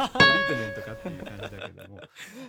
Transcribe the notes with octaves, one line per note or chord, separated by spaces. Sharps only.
C#5